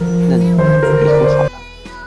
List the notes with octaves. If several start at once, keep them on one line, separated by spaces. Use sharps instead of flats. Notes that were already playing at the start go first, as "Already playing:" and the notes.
Already playing: F3 A#4
D#3 C5
D3
D3 A#4
D3
D5
C5